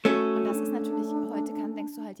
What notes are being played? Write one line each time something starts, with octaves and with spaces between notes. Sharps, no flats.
A3 C#4 F#4
D4